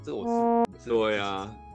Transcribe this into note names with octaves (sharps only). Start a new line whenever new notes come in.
A#3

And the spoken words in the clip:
这我是，我是对啊。